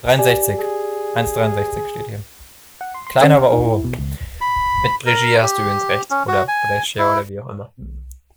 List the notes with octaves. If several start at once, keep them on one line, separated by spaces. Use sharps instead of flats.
G4 D5 G#5
G#4
F#5
C6
C6
C#4
F5
D#4
E4
B2
C#2
B5
A#4
G4
C#4
F#4
G#5
E4